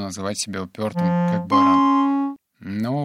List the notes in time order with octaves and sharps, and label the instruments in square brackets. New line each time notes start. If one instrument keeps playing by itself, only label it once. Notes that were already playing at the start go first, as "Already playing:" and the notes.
[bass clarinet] F3
[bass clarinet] C#4 [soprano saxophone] C6